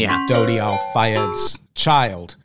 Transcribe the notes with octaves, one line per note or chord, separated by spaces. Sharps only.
C#4 C6 C#6 B6
B4 C#5 F5 F6
C#5 G5 A5
F#4 G#4 A5 E6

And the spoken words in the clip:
Yeah. Dodi Al Fayed's child.